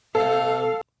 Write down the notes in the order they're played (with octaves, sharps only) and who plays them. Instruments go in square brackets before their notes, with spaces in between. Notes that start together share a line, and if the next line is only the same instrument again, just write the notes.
[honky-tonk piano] A4 [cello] F5